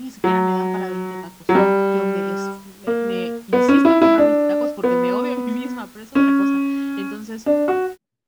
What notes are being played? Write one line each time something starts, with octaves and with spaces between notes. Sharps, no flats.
F#3
F#3
G3
A#3
B3
C#4
E4
E4
D4
B3
C#4
D4
F#4